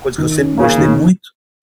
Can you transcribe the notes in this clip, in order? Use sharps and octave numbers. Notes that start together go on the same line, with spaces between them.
D#3
C#4
C#3 A#3
D#3